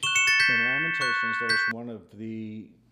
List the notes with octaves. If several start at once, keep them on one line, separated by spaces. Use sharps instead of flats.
C#6 F#6 E7 G7
C#7 E7
A6 C#7
G6 B6
C#6 F#6
G6 B6